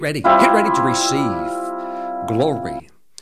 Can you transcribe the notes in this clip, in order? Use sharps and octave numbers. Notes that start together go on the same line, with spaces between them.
G3 C4 E4 F4